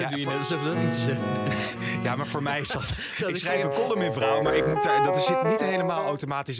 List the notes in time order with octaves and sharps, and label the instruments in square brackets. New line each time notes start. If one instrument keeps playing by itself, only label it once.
[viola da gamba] F#4 G#4
A#2 E3
G#2 F#4
A#2 F#3
[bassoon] C#3
A2
A2
C2
G#4
G#4
F#3
C4
A3
D3
F#3
G3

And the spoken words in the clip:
dat ja, doe je voor... net alsof dat iets is. ja, maar voor mij is dat... ik schrijf een column in vrouw, maar ik moet daar, dat zit niet helemaal automatisch